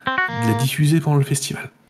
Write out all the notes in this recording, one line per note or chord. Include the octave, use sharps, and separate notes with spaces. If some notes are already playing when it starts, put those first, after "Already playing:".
C4
F#4
A#3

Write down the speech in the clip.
de la diffuser pendant le festival.